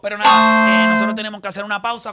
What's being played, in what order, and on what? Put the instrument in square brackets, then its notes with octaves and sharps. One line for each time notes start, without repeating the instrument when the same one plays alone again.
[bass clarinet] A3 [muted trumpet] C5 [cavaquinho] A5 C#6 D#6